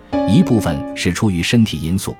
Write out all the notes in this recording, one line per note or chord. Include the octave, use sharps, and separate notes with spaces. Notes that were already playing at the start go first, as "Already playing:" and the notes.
C#4 D5 G#5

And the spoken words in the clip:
一部分是出于身体因素。